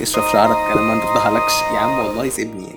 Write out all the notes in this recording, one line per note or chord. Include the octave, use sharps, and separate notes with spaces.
C5 D#5 A#5 C6 D#6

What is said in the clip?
قشرة في شعرك؟ أنا ما نرضاهالكش يا عم والله سيبني.